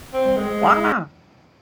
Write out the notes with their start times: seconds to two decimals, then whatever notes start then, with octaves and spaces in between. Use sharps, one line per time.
0.13 C4
0.37 G#3